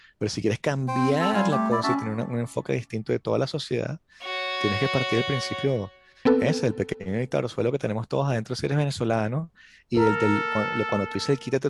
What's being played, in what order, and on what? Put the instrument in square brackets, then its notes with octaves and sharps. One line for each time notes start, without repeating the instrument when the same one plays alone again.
[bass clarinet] C4 [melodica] C5 G5
[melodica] A4
[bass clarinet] G3 [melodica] F4 F5 G#5
[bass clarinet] A3 [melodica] G4
[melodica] E4 D5
[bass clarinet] C#4 [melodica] F#4 E5 A5
[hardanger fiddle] F#4 C#5
[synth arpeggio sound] B3 C4 A4 B4
[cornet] A4 [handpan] A#4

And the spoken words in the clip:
Pero si quieres cambiar la cosa y tener una- un enfoque distinto de toda la sociedad, tienes que partir del principio ese, el pequeño dictadosuelo que tenemos todos adentro si eres venezolano, y del, del, cuando, cuando tú dices quítate